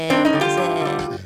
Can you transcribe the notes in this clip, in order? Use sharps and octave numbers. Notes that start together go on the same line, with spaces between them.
G2 C4 D4
C#4 D#4
D3 G3
F4 G4
G2
D3 G3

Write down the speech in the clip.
זה...